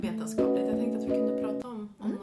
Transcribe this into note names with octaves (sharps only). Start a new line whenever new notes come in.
A3
C#4 F#4 B4 D#5
A3
C#4 F#4 B4 D#5
C#4